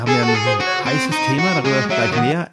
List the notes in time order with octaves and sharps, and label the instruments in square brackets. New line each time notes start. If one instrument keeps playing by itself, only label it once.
[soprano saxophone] G#4 [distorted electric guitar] A4
[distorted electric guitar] F#4 [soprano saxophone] A4
[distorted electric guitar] G#4
[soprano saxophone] C5
[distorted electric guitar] F#4
[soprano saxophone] C#5
[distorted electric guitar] C4
D#4
F#4
G#3
[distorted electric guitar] F#3 [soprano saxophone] E5
[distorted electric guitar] D#3
[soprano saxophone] F#5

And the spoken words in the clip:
haben ja ein heißes Thema, darüber gleich mehr.